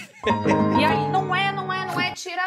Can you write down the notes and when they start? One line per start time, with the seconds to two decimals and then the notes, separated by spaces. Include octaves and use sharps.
0.24 C6
0.29 G#2 A#5
0.44 D#3 G#3 C4 D#4
0.51 A#5
0.59 G#2 C6
0.74 D#3 G#3 C4 D#4 A#5
0.90 D3 G#5